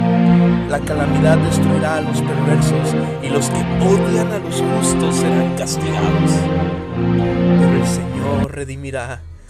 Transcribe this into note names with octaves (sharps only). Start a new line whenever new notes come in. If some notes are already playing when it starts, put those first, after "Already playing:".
Already playing: A#2 F3 A#3
G2 D#3 C4 F6
C6
G5
C3 D#3 A#3
D#5
C5
C3 F3 A#3 C5
A#4
C3 F3 C4 G4
G4
F2 D#3 C4 G4
A#2 F3 C4
A#4
G2 G3 A#3 C5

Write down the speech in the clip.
la calamidad destruirá a los perversos y los que odian a los justos serán castigados. Pero el Señor redimirá